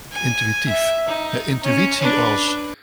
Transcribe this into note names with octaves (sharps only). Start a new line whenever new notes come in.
G#5
E5
D#4
C#4
D4 B4